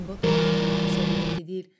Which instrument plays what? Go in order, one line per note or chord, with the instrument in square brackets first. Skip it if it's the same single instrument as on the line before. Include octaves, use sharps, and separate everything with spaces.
[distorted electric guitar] E3 F#3 [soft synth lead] G3 [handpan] A#4